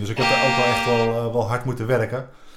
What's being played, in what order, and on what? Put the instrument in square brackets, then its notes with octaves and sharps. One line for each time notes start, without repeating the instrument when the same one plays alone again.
[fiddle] A#3 G4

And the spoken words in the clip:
Dus ik heb daar ook wel echt wel, wel hard moeten werken.